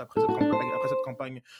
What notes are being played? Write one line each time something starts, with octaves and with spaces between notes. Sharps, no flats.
A4
F#4
D4
C5